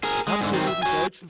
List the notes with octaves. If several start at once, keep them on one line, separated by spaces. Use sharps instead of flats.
G#4 A#4
G#3
G#2 D3
D#3 C4
E5
F#4 G#5